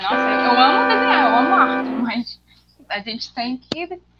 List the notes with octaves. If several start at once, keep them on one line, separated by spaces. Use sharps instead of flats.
C#2 C4 B4 D5 G5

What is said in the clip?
Nossa, eu, eu amo desenhar, eu amo arte, mas a gente tem que